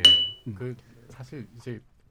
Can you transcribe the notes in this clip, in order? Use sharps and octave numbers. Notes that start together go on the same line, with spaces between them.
F#7